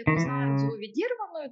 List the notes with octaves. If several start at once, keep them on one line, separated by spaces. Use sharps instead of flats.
D#3
E3
C#3